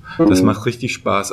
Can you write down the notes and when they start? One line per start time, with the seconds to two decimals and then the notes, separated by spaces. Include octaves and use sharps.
0.19 E3
0.25 G#2
0.30 F#2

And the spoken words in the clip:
Das macht richtig Spaß.